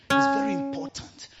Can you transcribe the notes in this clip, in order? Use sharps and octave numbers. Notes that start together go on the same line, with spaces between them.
C#4